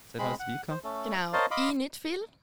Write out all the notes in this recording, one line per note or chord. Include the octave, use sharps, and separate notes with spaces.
G#3 C4 G#4 B5
F#5
C5
A3 C#4 A4
A#4 C5 C#5 D#5 F5 A5
D#5 F5 B5 C6 D6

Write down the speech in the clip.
Was hast du alles dabei gehabt? Genau. Ich nicht viel.